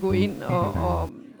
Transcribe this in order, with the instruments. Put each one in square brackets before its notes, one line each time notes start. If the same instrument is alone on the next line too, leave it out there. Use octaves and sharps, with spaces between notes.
[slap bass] G2
B2
G2
E2